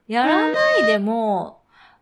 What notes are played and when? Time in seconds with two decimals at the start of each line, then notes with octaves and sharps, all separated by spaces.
0.24 D#4
0.56 D#5